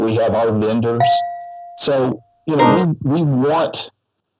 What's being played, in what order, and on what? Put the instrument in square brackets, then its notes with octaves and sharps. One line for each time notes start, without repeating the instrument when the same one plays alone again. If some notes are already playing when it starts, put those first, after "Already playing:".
[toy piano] F5
[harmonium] G#2 D4 D#4 [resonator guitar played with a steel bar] A#4 C5